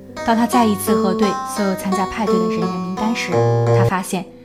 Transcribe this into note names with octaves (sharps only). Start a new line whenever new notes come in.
D#4
F#4
A3
C4
D#4
F#4
A3
F#3
B3
A#2
A#2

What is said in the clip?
当他再一次核对所有参加派对的人员名单时，他发现